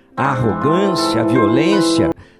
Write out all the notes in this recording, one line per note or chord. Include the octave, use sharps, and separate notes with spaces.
C4
G#2 D4
E3
F4
G#2
E3 A4
E3
C5
E3
E3 B4
E3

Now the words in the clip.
a arrogância, a violência